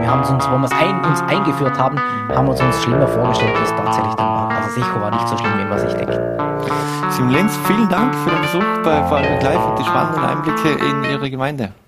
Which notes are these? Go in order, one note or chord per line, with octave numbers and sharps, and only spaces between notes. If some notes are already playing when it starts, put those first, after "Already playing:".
Already playing: E2 E4
C#3
C#3
C#3 F#4
F3
C#3
B3
B3
C2
E3 A4
A#1
A2
B4
A#4
E3 A4
A2
A2
A#3
F#3
A#2
G3 A4
A#1
A#1
D3
D3
F#3
D3 C#5
F#3
D3
F3 D5
C#5
D5
A3
F2
E5
B1 D#5
A2
F3
E3
A3
A3
D#5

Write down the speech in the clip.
Wir haben uns, wo wir es ein, uns eingeführt haben, mhm. haben wir uns, uns schlimmer vorgestellt, wie es tatsächlich dann war. Also das Echo war nicht so schlimm, wie man sich denkt. Simon Lenz, vielen Dank für den Besuch bei Vorarlberg Live und die spannenden Einblicke in Ihre Gemeinde.